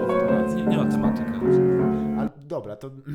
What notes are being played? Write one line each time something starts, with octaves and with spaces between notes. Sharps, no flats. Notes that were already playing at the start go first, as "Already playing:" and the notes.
Already playing: A2 F#3 A#3 B4 C5
C#5
D2 C5
D3 G3
D#2
C#3 F#3
D2